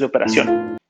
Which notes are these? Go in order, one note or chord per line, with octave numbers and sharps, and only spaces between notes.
A2
F4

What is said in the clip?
de operación.